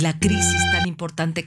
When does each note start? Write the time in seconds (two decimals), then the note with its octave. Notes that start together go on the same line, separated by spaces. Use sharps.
0.22 F2 G5